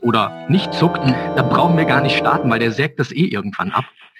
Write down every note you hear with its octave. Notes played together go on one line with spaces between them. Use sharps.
E3 B3 F#5
E2 D3 D#3 F3 D4 G5